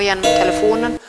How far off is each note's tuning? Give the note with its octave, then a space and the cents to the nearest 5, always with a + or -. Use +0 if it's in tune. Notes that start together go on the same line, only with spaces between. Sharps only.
D#3 +0 B4 -15 F5 -25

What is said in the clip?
gjennom telefonen,